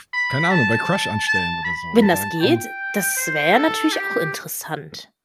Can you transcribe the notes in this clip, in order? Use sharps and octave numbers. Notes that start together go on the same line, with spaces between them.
B5
A5
A5
B5
A5
G5
C5
A4
G4